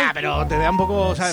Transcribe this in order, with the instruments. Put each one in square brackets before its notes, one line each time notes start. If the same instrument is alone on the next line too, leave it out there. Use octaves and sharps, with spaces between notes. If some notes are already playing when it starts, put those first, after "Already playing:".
[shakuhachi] F#4
[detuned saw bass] D2 [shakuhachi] F#5
[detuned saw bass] G#1 [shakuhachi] A#5
[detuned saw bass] E2
[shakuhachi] D5